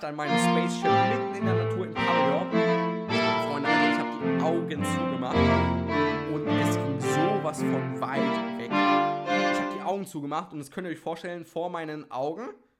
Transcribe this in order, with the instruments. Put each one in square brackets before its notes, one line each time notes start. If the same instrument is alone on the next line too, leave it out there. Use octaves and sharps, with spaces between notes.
[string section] F3 A#3 F4
A2 G3 C4 G4
A2 E3 A3
A#2 F3 C4 G4 A#4
F3 A3 E4
A#2 G3 A#3 E4 A4
E3 A#3 D4 F4 A#4
C3 F3 A3
G2 F3 C4
F2 C3 F3 A#3 E4
D3 A3 E4
A2 F3 A3 D4
D3 G3 C4 G4
C3 F3 A3
G3 A#3 E4
D3 G3 D4 F4
G3 D4 F4 C5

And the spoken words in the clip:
da in meinem Spaceship mitten in der Natur im Pavillon. Und Freunde, Alter, ich habe die Augen zugemacht und es ging sowas von weit weg. Ich habe die Augen zugemacht und das könnt ihr euch vorstellen, vor meinen Augen,